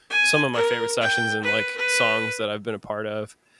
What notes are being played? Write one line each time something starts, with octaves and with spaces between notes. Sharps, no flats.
G#5
A#4
G5
B4
B4